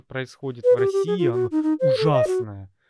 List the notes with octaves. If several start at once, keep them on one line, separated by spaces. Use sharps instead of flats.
B4
G4
G4
G#4
F4
F#4
D#4
D#4
C5
A4
D#5
F#4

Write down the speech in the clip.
происходит в России, оно ужасное